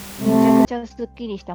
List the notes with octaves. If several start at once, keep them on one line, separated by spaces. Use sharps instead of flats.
C3 A3